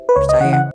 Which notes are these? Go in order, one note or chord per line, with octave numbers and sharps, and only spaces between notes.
B4
C#2 C#5
D#5
C#3 E3 F#5
F#5